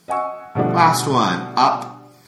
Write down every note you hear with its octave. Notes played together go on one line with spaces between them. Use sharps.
D#5 F#5 G#5 C#6 E6
B2 D3 F3 G3 A3 D4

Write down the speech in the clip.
Last one. Up,